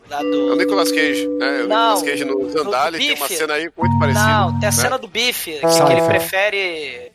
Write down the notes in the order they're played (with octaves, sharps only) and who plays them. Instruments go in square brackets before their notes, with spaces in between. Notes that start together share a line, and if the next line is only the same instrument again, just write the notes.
[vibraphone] D4 B4
[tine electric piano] G2 C#3 A#3 A#5
[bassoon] E3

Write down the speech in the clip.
Lá do. É o Nicolas Cage, né? O Não, Nicolas Cage no Zandali tem uma cena aí muito parecida. Não, tem a né? cena do bife, que, que ele Cypher. prefere.